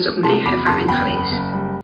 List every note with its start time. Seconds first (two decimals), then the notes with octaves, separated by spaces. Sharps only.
0.23 C3 A5 C6
0.46 E2 B5 D6
0.66 F#1 A5 C6
0.88 E2 G5 B5
1.10 F#1
1.32 F#1
1.53 G3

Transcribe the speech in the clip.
is ook mijn eigen ervaring geweest.